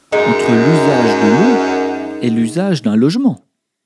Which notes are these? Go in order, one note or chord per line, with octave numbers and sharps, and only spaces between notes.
F#2 G#3 D#4